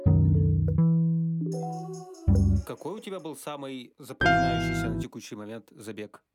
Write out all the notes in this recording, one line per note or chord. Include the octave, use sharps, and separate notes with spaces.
C#2 F#2 B2 D#3
E3
C#2 F#2 G3
G#1 B2 E3 F5 G6